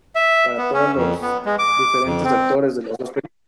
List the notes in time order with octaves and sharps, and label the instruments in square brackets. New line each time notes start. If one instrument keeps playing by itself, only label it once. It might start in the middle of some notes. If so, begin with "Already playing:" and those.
[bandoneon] E5
B3
C#4
F2
B3
G#3
D6
F2
C4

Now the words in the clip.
para todos los diferentes actores de los dos